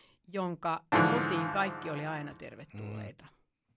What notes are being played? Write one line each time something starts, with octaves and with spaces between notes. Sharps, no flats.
G#2 D3 E3 F3 D4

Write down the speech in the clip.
jonka kotiin kaikki oli aina tervetulleita.